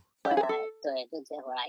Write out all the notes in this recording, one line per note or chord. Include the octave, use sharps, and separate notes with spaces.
G4
E4
G#4
E5
A4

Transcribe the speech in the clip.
回来，对，就直接回来。